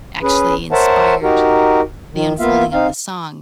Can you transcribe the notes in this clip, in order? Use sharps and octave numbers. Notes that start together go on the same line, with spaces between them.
C#4 G#4 B4
A#4 C5 C#5 E5 F#5 A5
D#4 F#4 G4 A#4
D#3
A#3 B3 F4 E5 F5
C4 D#4 F5